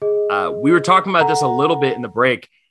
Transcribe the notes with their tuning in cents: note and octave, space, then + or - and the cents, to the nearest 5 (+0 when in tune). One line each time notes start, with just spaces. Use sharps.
G#4 +0 D#5 +10
A4 -5 F#5 +0 A#5 +0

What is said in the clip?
Uh, we were talking about this a little bit in the break